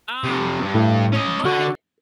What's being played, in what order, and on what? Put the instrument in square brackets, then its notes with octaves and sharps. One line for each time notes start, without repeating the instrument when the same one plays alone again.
[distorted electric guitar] F2 C3
G2
[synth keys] A2
[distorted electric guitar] C#4 D#5
[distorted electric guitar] D3 [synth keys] F#4